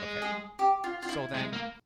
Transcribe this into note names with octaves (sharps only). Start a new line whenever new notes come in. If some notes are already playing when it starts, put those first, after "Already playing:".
Already playing: G#3
G#4
G4
F4
F4
E4
G#3
A#3